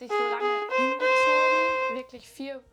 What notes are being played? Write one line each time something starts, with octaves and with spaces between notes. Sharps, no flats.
G#4
G#4
C5
C5